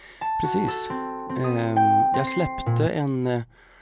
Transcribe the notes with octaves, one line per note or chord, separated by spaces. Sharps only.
A5
F#4
A4
C4
C4
D#6
G5
C4
C7
A#2